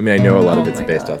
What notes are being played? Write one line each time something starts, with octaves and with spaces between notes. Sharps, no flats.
B2
A#3
B3
A#3
B3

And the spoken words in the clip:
mean, I know a lot of Oh it's based God. off